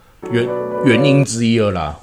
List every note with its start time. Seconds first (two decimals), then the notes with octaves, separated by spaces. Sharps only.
0.22 F#3 A4 C#5
0.41 B2
0.47 B4 D5
0.60 A3
0.71 B4 D5
0.78 B2
0.91 D5
0.96 F#3 C#5 F5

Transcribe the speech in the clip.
原原因之一了啦。